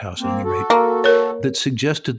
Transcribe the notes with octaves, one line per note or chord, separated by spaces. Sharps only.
A#3 C4
F#4 A4
A#3
A#4 C#5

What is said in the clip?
house at any rate, that suggested